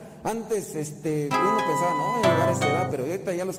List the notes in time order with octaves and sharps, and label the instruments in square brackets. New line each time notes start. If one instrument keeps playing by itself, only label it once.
[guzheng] C4 E4 G#4 [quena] B5
[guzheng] D#5 G#5
[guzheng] G#2 C3 G3 [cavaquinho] E4 E5 A5
[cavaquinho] F#4 D#5 F#5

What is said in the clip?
antes este, uno pensaba, no, voy a llegar a esa edad, pero ahorita ya los